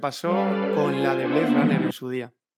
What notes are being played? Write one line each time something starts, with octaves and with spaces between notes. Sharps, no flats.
G3 C#4 A4 B4 D5 F5
F4 C5 G#5
A#3 B3 D4 C5 E5 F#5
D#3 E3 G3 D#4